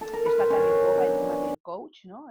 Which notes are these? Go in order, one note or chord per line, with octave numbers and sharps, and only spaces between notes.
A4
A#4
B4
C5
D#3 C#4 C#5
F#3 B3 D4